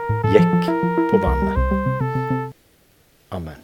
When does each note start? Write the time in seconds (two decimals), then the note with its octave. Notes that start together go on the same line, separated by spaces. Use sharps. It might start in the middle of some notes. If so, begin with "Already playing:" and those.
Already playing: A#4
0.09 A2
0.23 A2 A4
0.39 F3
0.53 F3
0.68 E4 A#4
0.83 F3
0.98 E4
1.12 G3
1.27 C2
1.42 G3
1.56 C2 C5
1.71 G3
1.86 C3
2.01 C3 A4
2.15 C3
2.30 C3